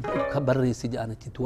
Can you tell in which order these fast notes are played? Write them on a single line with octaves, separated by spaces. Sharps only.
G#4 D#5 B4 C#4 D5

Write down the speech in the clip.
كبريسي جانا